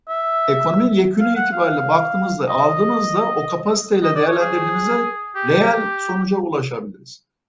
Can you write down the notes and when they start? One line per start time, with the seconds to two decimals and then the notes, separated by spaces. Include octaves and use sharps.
0.08 E5
1.20 F5
1.36 F#5
1.52 F5
2.48 D#5
4.03 D#5
4.16 D5
4.27 C#5
4.39 G#4
5.35 G4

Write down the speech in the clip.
Ekonominin yekünü itibariyle baktığımızda, aldığımızda o kapasiteyle değerlendirdiğimizde reel sonuca ulaşabiliriz.